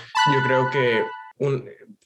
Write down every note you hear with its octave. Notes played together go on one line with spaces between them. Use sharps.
A5 B5 F#6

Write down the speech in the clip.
yo creo que